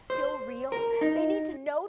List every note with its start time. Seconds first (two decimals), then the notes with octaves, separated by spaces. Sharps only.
0.10 C5
0.72 A#4
1.01 D#4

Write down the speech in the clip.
still real. They need to know